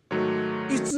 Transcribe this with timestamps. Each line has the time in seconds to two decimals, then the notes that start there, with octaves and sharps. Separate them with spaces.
0.11 G#2 D#3 F#3 A3 C#5
0.72 D#3 F#3 A3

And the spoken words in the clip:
偽